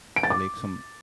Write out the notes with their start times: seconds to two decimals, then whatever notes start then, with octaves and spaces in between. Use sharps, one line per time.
0.16 D7
0.23 A6
0.30 D6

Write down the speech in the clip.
Är liksom,